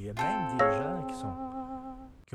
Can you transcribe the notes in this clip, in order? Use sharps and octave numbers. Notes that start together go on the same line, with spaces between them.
C4 F4 A4 G5
G#4 C#5 F5 E6 A#6